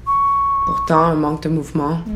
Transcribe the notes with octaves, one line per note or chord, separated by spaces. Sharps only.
C#6
D6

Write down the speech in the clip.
Pourtant, un manque de mouvement.